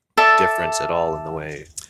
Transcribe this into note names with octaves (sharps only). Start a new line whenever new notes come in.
A4 D5 E5